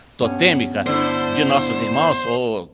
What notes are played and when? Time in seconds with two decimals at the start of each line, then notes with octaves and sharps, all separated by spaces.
0.21 G2 B3 C#4
0.87 D3 A3 E4 C5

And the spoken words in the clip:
totêmica de nossos irmãos, ou